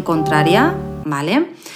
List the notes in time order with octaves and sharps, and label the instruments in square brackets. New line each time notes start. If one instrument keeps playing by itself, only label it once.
[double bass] D2 F#3 [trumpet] G4